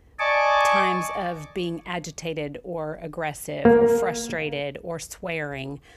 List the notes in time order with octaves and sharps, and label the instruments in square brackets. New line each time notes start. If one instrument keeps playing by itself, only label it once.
[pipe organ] D5 D#5 G#5 A5 C#6 D6
[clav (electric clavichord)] A#3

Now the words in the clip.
times of being agitated or aggressive or frustrated or swearing.